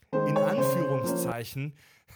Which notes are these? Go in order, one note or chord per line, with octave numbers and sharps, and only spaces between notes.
D#3 G#3 C5
C#5
C#3 C5
F3 A#3 C#4